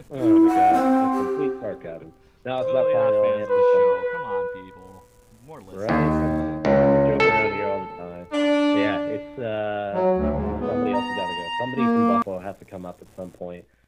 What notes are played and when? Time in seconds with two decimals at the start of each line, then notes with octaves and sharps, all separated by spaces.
0.20 E4
0.48 F#5
0.74 C4
1.13 G4
2.57 C5
3.49 B4
3.94 B4
5.89 D#2
6.65 C#2
7.20 A4
8.32 D4
9.94 F#3
10.16 D2
10.34 G#2
10.60 B3
10.94 A#5
11.77 A#3